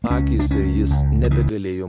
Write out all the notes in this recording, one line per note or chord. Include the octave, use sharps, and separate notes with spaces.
A#3
C#2 C#4
D4
C#2 C#4
C#2
F3
C#3 E3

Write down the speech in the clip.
akis ir jis nebegalėjo